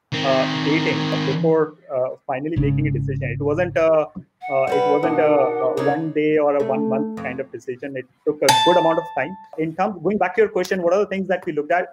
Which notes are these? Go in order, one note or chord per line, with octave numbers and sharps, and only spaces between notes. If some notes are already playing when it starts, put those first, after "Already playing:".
D#3 C4
G#1 C#3
F#5
G3 E4 B4
B2 D#3 D4 D#5
C#3 D#4 C#5
A3
F2
A5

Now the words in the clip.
uh, dating before uh, finally making a decision. It wasn't a uh, it wasn't a, a, one day or a one month kind of decision. It took a good amount of time. In terms, going back to your question, what are the things that we looked at?